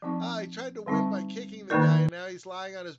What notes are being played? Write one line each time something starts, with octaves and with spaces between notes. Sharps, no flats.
F3 C4 D#4
D3 G3 C4 D#4
D#3 A#3 D#4 A#4 D5